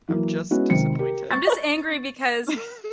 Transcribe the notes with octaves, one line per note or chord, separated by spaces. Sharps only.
E3 F#3 A#3
G#3 B3 C#4 E4 F#4
G#1 C3 D#3 C4 C#7
G4 A#4
C#6 A6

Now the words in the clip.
I'm just disappointed. I'm just angry because